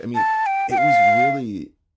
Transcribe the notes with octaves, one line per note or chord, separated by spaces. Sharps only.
A5
G5
G5
F5